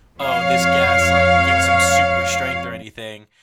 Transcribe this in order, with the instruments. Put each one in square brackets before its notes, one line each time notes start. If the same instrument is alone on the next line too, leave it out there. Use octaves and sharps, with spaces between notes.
[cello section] F2 C#5 F5